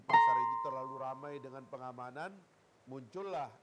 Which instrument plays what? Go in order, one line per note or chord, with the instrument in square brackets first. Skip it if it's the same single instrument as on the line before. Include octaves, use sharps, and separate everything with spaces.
[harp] A#5 C6